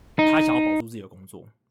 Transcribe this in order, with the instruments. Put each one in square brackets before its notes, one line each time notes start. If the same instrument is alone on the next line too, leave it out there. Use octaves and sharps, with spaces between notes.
[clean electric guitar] D#4